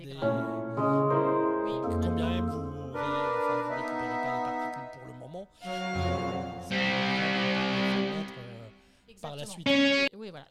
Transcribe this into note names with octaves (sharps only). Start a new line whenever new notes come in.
A#2 A3 C#4 E4
C#3 G#3 D#5
E4 A#4 C5
F2 A#3 A4
D4 A#4 B4
B3 D#4 E5
F#3 F5
F2 A#2 C#3 F#4
G3 C4
C#4